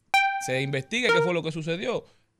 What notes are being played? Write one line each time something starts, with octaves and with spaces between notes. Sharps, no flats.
G5
A#4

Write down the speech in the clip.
se investigue qué fue lo que sucedió.